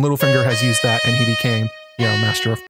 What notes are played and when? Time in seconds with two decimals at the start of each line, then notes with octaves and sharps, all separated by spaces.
0.20 C#5
0.50 D#5
2.00 F#4